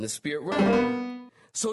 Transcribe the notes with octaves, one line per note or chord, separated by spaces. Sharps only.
D4
G3
A#3
B3